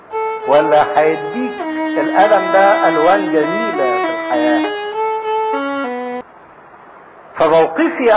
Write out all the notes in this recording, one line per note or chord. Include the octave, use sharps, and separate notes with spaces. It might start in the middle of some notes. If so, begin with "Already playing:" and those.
A4
A4
G#4
D#4
E4
D#4
E4
F#4
E4
D#4
G#4
A4
A4
C#4
B3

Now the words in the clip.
ولا هيديك الألم ده ألوان جميلة في الحياة. فموقفي